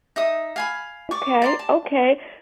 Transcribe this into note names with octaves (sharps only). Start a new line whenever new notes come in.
D#4 E5 D#6
F5 G#5 B5
D5 C#6
D5 A#5 C6
A5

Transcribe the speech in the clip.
Okay, okay.